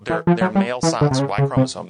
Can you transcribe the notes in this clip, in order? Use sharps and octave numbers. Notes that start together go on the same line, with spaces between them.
E3
F3
F#3
G3
E3
D3
C3
C#3
C#3
C3